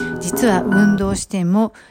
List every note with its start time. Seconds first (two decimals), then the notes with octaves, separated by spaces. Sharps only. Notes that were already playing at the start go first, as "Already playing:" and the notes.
Already playing: E2 F#6
0.12 B2
0.33 C#2
0.52 B2
0.72 E3 F#6